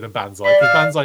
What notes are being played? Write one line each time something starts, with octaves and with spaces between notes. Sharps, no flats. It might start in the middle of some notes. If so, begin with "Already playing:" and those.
D5 B5
F5